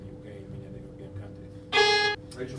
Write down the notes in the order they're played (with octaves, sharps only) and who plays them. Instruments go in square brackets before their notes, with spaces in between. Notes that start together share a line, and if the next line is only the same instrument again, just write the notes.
[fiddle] G#4